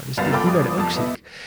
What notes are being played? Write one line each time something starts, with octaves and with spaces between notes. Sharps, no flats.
C2 F#2 B3 F5 A6
F4 A4 F5 G5 B5 D6
G2 D#6
F3
C2 F2 A5
B3 D#5 E5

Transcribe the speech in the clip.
Dus die, die, werden ook ziek.